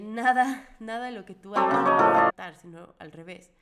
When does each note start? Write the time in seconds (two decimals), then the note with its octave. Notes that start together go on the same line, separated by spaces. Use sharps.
1.56 F#3 C4 G4 A4
1.71 C#3 A#3
1.85 C#5 D#5
1.99 A2 F3 A4 A#4
2.14 D5 D#5 F5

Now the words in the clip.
nada, nada de lo que tú hagas lo va a afectar, sino al revés.